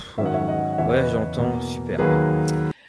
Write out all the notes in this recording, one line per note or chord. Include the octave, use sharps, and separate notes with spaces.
G#2 D#3 F#3 C#4 E5
F#5
C#5 E5
D#5 F#5
F#5
E2 C#3 E3 C#5 E5
C#5
B4 D#5
E2 B2 A#3
D#2 D#3 F#3 A#3 G#4 B4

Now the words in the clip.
euh, voyage dans le temps, super.